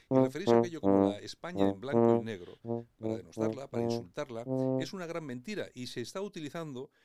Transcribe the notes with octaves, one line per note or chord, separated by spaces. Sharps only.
C3
A#2
G2
G2
A#2
A#2
A2
A2
A#2
C3